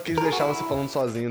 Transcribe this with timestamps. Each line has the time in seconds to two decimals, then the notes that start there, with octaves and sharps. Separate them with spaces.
0.18 A#4
0.25 G#4
0.33 F#4
0.40 E4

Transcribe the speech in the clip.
quis deixar você falando sozinho